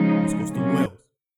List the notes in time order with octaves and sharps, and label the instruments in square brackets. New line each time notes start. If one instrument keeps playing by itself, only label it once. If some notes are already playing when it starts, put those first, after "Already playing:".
Already playing: [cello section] C#3 F3 G#3 D#4
C3 F#3 A#3 C#4